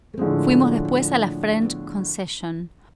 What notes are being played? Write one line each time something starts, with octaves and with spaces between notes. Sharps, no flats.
A2 D3 F3 G#3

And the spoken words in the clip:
Fuimos después a la French Concession,